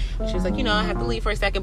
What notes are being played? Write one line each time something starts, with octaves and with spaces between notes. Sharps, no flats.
A3
F#2
G#2
F#2
F4
A#2